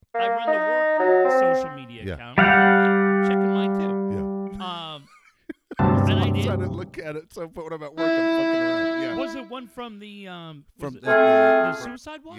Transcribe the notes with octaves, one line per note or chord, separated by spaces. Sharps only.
A#3
D#4
F#3
C4
G3 F5 F#5 G6
D2 G2 C3 F#3 B3 A5
E4
A3 C4 F4 G#4